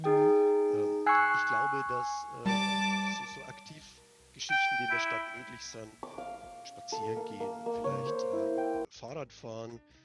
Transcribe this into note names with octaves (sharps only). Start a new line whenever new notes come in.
D#4 G#4 G5
G#5 C#6 E6 F#6 C7
G3 A5 D6
G5
E4
D6
F5
A4
A#3
A#3
A#3
C#5
C5
E4
G5